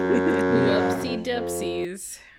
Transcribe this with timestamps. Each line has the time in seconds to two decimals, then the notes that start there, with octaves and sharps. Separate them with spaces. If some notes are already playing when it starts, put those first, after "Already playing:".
Already playing: F#2
0.95 F#2
1.05 F2
1.25 F2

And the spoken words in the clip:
Yeah. Whoopsie dipsies.